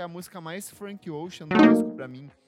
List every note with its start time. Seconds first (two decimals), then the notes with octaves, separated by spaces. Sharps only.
1.51 F#3
1.55 A3
1.59 D#4
1.63 A#3